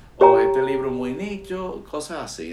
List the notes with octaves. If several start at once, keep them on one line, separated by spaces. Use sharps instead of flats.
G4 C#5 G5 A#5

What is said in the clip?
o este libro muy nicho, cosas así.